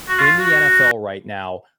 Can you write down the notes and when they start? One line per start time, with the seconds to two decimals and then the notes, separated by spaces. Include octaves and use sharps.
0.08 F#4
0.19 F4
0.39 F#4